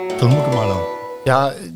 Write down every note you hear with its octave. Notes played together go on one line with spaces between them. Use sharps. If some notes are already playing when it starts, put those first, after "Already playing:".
Already playing: F#3
A2
D4
B4